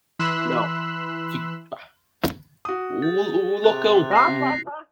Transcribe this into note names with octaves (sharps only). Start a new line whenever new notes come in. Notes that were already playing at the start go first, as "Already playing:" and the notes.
E3 B5 C6 E6 F#6
F#4 D#6
G#4 G6 A6
C3 F#6 F7
A#6 C7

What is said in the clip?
Não. O, o, o Locão. Tá, o, tá, tá.